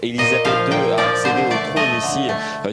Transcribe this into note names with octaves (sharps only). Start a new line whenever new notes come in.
A#2 D#5
F3 F5
A#2 G5
F3 D5
D3 C5
A3 D5
A3 D#5
D3
A3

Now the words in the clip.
Elisabeth II a accédé au trône ici euh,